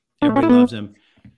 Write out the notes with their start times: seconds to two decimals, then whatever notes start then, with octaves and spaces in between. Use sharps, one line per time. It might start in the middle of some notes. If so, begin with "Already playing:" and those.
0.22 D4
0.29 A3
0.36 C#4
0.43 E4
0.49 B3